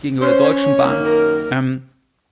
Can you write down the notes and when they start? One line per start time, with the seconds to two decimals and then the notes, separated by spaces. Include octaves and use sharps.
0.21 C#4 C5
0.44 C#5
0.85 F#2 D#3 A#3
1.05 A#4